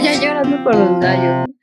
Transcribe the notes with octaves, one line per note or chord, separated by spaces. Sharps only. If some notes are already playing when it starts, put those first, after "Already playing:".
Already playing: F3 C4
G4
C4
F3
C3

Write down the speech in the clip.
Ya llorando por los gallos.